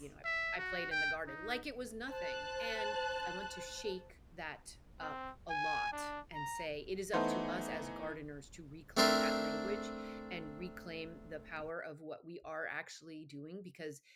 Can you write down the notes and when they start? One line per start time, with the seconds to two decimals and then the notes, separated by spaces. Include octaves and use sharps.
0.25 E5
0.58 F#4
0.91 G5
1.27 D#4
2.07 C5 A5 F#6
5.00 C4
5.50 G#5
5.93 D4
6.34 A#5
7.14 E3 A3 B3 D#4 C5
8.97 A3 C4 D4 A#4 C5 E5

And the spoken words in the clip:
you know, I, I played in the garden like it was nothing. And I want to shake that up a lot and say it is up to us as gardeners to reclaim that language and reclaim the power of what we are actually doing because